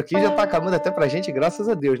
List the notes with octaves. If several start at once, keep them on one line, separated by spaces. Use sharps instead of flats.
D4